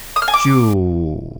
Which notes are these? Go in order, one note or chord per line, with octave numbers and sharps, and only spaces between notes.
D#6
F6
G#5
D6